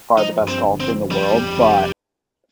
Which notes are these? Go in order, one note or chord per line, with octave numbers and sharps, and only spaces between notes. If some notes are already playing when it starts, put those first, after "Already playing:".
F3 D#4
G2
C4
G1
C4
F3
F2 G3
F2
F1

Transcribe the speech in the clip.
far the best golfer in the world, but